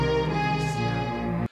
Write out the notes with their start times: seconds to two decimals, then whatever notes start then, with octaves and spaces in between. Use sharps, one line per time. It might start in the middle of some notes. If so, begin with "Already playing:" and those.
Already playing: C2 C3 D#3 A#4
0.30 G#4
0.76 A#1 A#2 F3 G#4